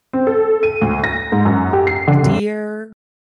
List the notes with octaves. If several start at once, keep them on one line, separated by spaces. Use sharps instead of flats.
C4
A4
D#7
D2
A#6
G#2
F#2
G4
C7
D3
F1